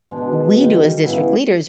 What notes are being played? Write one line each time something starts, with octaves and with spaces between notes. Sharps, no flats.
B2 G#3 B3 D4
D#3 G3 A#3 D#4
C#3 F#3 B3 E4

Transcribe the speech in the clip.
we do as district leaders